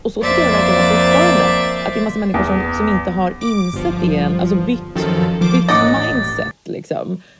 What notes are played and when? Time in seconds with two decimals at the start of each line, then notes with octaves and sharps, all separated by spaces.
0.21 F2 A#3 C5 D5 E5 A6
2.34 E2
3.41 D6
3.73 G1 F3
4.95 F#2 D#3 F3 A4
5.41 F3 C5 D6
5.69 A1 D#4 D#5 F#5 D6 A6